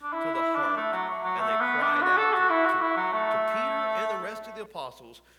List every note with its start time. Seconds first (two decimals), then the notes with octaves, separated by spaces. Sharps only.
0.03 D4
0.13 E4
0.34 E4
0.55 D4
0.76 A3
0.92 F#3
1.23 F#3
1.39 A3
1.60 B3
1.82 D4
2.02 F#4
2.18 A4
2.33 F#4
2.50 E4
2.65 F#4
2.81 E4
2.96 F#3
3.12 A3